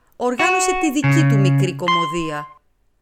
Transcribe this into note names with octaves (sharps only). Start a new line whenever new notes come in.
F#4
C#3
C6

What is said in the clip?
οργάνωσε τη δική του μικρή κομμωδία.